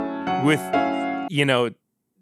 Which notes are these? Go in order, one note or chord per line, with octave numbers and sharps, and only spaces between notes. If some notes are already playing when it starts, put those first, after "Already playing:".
Already playing: F#3 A3 C#4 E4 A5
F#3 F#5
A3 C#4 E4 F5